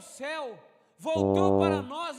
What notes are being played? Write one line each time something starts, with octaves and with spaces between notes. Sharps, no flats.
G2